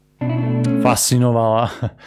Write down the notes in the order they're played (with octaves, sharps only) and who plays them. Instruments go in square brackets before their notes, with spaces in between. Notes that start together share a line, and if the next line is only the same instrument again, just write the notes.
[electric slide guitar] B2 D4
E4
A3 D4
A3 C#4